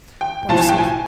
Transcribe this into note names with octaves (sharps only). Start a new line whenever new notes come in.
G5
B1 A2 F3 A5
G#5
G5
G#5